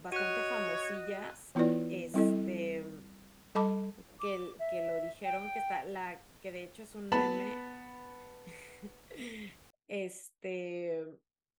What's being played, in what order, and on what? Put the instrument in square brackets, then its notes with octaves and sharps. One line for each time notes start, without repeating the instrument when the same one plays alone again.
[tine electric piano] F#4 [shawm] C#5 [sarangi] D#5 [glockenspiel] F#6 D#7
[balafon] E3 B3 E4 F4 B4 D5
G3 C4 E4 A4 D#5
G3 A4 D#5 A5 B5 D6
[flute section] D6
E5
G5
[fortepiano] B3 A5 B5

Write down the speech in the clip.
bastante famosillas, este, que, que lo dijeron, que está, la, que de hecho es un meme. este,